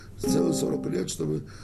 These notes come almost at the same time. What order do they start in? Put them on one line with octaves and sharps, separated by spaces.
G#4 C4 G3